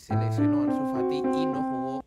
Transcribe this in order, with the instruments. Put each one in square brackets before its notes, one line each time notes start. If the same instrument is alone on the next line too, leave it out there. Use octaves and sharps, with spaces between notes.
[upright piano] A2
D4
C4
F#4
C4
C4